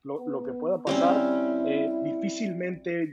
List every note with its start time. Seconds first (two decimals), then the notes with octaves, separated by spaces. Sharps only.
0.19 B3
0.87 G3 C4 C#4 E4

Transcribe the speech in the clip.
lo, que pueda pasar, eh, difícilmente